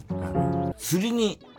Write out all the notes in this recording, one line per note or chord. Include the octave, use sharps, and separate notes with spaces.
F#2
C#3 F3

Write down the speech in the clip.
あの、釣りに